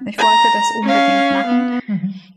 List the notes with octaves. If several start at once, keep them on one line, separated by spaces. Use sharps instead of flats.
A#5
C#4 F5
B3